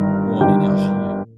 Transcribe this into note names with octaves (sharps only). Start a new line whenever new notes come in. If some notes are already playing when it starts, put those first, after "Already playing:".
Already playing: G1 G2 D#3 A#4 A#5
G1 G2 D#3 G4 G5